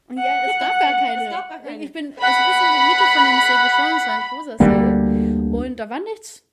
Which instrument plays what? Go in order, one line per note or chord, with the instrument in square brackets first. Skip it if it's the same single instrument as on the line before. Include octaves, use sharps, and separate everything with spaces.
[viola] F#5
[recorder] F#5 [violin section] B5
[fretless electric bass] D2 D3 G3 A#3